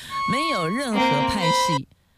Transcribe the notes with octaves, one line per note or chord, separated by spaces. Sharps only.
C#6
A#3 C4
C5 B5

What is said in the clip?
没有任何派系，